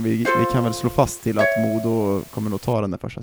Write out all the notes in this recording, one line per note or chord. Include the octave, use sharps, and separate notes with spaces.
F4 A4 C5 F5
C#5 E5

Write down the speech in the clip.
Vi, vi kan väl slå fast till att Modo kommer nog ta den där första,